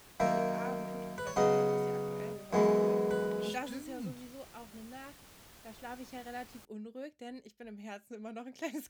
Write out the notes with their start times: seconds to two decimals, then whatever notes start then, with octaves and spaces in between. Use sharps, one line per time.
0.20 F#2 D#3 A#3 E5
1.18 B4
1.27 C#5
1.36 C#3 F#3 B3 D#5
2.53 F#2 E3 G#3 B3
3.11 B4